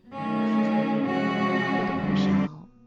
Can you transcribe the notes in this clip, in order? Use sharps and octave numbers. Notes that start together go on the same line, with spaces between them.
D#3 F#3 A3 C#4
C3 F3 G#3 C#4 F#4
F2 D3 G3 C4